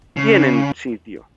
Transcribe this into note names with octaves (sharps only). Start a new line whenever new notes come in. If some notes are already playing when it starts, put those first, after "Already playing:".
C#3